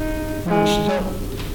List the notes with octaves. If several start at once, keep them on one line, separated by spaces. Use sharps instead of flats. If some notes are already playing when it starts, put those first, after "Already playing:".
Already playing: D#4
G#3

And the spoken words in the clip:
nincs több.